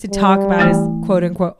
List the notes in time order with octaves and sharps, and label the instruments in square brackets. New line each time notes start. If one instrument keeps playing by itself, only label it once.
[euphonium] G3
[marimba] E3 A3 E4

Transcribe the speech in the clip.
to talk about his quote unquote